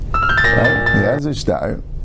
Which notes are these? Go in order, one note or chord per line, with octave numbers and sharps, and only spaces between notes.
E6
F6
G6
A6
A#2 A#6
A6
A#2
A6